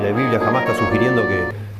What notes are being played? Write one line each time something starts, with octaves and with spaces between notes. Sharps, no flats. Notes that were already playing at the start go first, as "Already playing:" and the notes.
Already playing: D3 F#3 A#3 D#4
G#4
F#3 A#3 D4 F4 G#4
A#4
C#5
C#5
F#3 A#3 D4 F4 D5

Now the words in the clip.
la Biblia jamás está sugiriendo que,